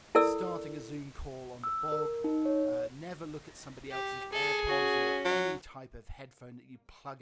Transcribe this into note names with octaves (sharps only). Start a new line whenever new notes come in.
E4 A4 A#4 D5 E6
E6
A#4
D#4
C#5
G4
G#4 A4
C#4 F#4
F#3